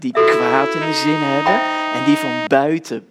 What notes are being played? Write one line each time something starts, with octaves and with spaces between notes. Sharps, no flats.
E4 F#4 A4 E5
D#4
C5 E5 G5 B5